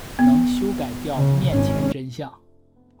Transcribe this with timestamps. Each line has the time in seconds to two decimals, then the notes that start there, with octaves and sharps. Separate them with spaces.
0.19 B3
1.17 C#3
1.46 G#1 C#4